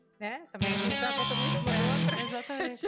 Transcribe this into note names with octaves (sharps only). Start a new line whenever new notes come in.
G3 G#3
C#4
C#2 C6
E3 G#3
C6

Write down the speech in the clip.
né? Também assim, você vai botando um em cima é, do outro. Exatamente.